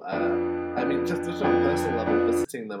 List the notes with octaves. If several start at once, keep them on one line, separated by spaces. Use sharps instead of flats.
F2 F3 B3 D4
F2 F3 B3 D4
F2 F3 B3 D4
F2 F3 B3 D4